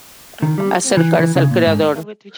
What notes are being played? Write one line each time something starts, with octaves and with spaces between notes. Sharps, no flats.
D#3
G3
E3
E3
C#3
A#2
G#2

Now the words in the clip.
acercarse al Creador.